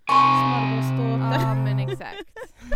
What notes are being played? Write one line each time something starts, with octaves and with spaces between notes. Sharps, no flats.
C3 G#5 C6 C#6